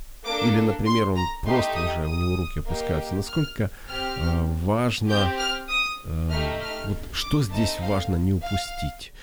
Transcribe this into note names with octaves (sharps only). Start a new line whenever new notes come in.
A#3 D4 A4 D6
C6
A#5
A3 D#4 G4 C6
D#6
D#6
A#3 D#4 G4
F6
C4 G4 F6
C4 G4 G6
F6
D#6
A3 D#4 G4 F6
F6
D6
A3 C4 D#4 A4 A5
F5
F5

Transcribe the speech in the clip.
или, например, он просто уже, у него руки опускаются. Насколько э, важно, э, вот что здесь важно не упустить?